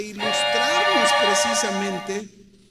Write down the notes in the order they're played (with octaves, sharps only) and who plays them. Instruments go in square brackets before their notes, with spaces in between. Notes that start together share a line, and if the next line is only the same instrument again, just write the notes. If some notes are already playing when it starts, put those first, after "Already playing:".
[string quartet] D5 F5 F#5 G#5 A#5